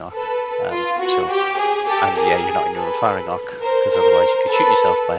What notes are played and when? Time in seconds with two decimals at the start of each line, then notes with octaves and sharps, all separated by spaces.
0.13 A4 B4
0.71 F4
0.99 F#4
1.30 G4
1.58 G#4
1.86 G4 A4
2.16 G#4 A#4
2.74 A4 B4
3.61 A#4 C5
3.90 A#4 C5
4.48 A4 B4